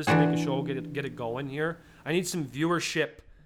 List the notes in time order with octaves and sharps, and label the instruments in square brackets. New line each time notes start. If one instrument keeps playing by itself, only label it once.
[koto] E3 D4 F#4 G#4